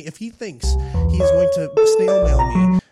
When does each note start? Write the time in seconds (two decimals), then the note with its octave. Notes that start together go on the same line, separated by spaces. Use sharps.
0.63 C2
0.94 E2
1.20 C#5
1.77 A4
2.08 D5
2.22 A#1
2.39 A#5
2.55 F#3